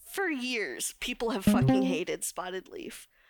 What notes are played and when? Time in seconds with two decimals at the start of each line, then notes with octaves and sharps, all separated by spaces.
1.47 G#3
1.54 B3
1.61 C3
1.68 C4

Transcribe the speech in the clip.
For years, people have fucking hated Spotted Leaf